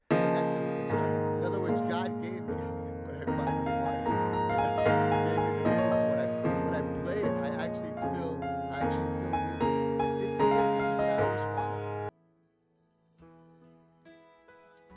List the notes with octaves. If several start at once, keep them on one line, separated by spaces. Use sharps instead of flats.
C#3 F3 A#3 D#5
G#2 D#3 A#3
A#2 G#3 F5
F2 D#3 A#3
F2 D#3 A#3 A#5
G#5
F5
G#5
G#2 F3 A#3 A#5
A#5
F5
G#5
D#5
G#2 D#3 A#3 F5
G#5
G#5
A#2 F3 A#3 D#5
C#5
D#5
F2 C#3 F3 A#3
A#2 F3 G#3 C#5
D#5
F5
F2 C#3 F3 G#5
F5
F5
F2 D#3 A#3 G#5
G#5
C#3 A#3 A#5
G#5
C#3 G#3 A#5
F5
G#5
F5
D#5
G#2 G#3 A#4
G#5